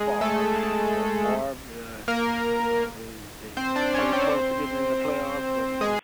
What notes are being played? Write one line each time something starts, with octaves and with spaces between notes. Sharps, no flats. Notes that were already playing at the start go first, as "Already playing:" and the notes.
Already playing: G#3 G#4
A3 A4
A#3 A#4
C4 C5
D4 D5
C#4 C#5
C4 C5
G#3 G#4